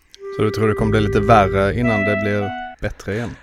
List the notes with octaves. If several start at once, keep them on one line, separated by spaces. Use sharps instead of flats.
G4
G#1 D2
B3 E5
F#5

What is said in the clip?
Så du tror det kommer bli lite värre innan det blir bättre igen?